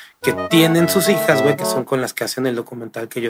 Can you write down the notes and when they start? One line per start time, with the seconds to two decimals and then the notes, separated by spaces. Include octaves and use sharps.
0.23 F#2 B4
0.37 D#5
0.51 D#3 A3 E5
0.65 F#5
0.77 F#2 E5
1.04 D#3 A3
1.31 A2
1.58 F#3 A3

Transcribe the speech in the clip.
que tienen sus hijas, güey, que son con las que hacen el documental que yo